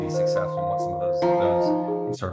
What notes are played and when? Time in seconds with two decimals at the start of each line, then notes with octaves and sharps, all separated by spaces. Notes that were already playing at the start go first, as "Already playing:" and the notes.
Already playing: D#3 F4 F5
0.14 C5
0.36 C6
0.57 F5
0.79 F4
1.01 C5
1.22 F3 A#5
1.45 D#5
1.66 D#4
1.88 G#4